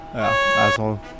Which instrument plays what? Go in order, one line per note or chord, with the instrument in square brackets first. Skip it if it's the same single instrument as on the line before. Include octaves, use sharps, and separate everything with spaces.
[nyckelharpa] C#5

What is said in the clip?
Ja, also